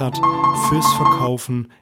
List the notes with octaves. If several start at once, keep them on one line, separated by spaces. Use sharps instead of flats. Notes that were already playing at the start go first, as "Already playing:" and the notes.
Already playing: C#3
E3 A5
C6
C#3 A5
C6
A3 A5
C6
C#3 A5
C6
E3 A5
C6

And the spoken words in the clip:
hat fürs Verkaufen,